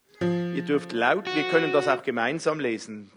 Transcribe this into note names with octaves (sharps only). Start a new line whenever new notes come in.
F3
F#4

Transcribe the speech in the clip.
Ihr dürft laut, wir können das auch gemeinsam lesen.